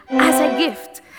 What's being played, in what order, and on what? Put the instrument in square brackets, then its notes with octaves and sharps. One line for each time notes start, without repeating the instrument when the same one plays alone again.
[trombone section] C4 [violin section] F#4 B4 E5 G5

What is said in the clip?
as a gift.